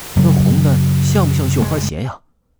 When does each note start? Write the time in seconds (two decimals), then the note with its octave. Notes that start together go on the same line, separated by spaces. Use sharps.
0.16 F#2 C#3 F#3
1.62 G#3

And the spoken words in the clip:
那红的像不像绣花鞋呀？”